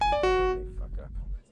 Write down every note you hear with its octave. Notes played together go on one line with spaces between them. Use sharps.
G#5
D5
F#4